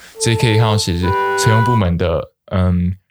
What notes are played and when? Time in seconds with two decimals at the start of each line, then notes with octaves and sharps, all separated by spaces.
0.17 A4
1.04 G4 B4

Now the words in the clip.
所以可以看到，其实车用部门的嗯